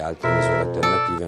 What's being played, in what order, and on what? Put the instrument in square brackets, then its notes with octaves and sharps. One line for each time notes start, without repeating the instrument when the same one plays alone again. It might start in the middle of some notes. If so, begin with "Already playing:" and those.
[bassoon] F2 [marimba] B2 [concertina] E4 A#4 E5
[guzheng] A4 [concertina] D5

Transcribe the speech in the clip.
altre misure alternative